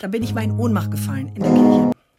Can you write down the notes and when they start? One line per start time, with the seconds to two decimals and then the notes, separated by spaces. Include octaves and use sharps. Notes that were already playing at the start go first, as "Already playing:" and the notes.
0.22 G#2
1.41 A#1 G#2 B2 E3